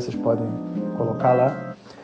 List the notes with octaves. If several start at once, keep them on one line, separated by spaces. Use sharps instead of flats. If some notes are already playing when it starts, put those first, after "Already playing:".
G#3 B3 D4 D#4
F3
G3 G#3 A#3 D#4 C5
C3
F#3 C5 C#5 E5 F5